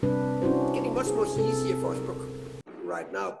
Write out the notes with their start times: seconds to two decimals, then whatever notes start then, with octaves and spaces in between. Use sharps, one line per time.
0.03 C3 G3 D4 B4
0.42 C#4 D4 E4 F#4 C5
1.07 G#4
1.36 C3 A4
1.82 A#4